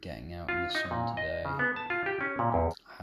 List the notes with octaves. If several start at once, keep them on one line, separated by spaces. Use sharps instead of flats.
F4
D#4
A#2
D#5
C#3
B3
A5
F4
G4
C#4
A#2
E2